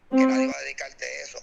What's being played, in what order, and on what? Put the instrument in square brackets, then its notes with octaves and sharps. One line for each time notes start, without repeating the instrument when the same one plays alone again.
[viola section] C4